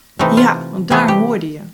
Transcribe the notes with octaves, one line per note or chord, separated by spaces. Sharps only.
C3 E3 A3 D#4
F4
C3 E3 A3 G#4
G4